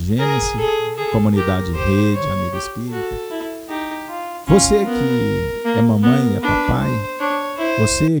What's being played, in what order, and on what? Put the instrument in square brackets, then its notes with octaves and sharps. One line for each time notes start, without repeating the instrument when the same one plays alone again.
[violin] G#4 [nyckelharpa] A#4
[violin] G#4 [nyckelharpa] A4
[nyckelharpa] G#4 [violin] A4
[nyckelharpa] G4 [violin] A#4
[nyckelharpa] G4 [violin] C5
[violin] C#5
[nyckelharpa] G4
[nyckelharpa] F#4 [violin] A4
[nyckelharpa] E4
[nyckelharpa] D#4 [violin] G4
[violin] F4
[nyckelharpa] C#4 [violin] F4
[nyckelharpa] B3 [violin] A#4
[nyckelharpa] A#3
[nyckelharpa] B3 [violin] A#4
[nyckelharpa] D4 [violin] B4
[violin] C5
[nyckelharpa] D4 [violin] C#5
[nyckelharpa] E4 [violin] C5